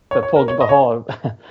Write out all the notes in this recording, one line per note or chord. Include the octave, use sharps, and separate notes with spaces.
C#5
C#5
A#4
C#5
D#5
C#5